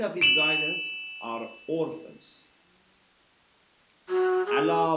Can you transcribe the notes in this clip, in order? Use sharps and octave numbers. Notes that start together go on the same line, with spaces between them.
D7 E7 F#7
F#4
G#4